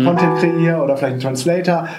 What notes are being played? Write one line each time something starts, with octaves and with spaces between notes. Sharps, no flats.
F#4 B4 G#5 A5 D6